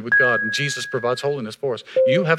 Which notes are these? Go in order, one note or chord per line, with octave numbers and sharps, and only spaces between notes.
G#6
C5